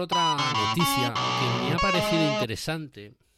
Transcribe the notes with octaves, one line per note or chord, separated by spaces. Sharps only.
B5
D3
A2
C#4
B1
C#5
G#3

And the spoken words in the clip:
otra noticia que me ha parecido interesante